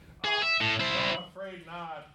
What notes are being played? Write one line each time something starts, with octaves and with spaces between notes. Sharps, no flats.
G#4
E5
A2
E4 C5